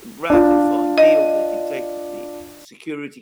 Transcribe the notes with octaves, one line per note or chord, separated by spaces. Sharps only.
D4 F4
D#5